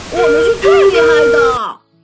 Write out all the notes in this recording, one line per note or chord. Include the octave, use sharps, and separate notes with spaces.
A#4
G4
A#4